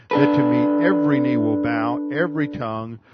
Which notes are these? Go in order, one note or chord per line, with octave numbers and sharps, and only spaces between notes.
D4 A4 B4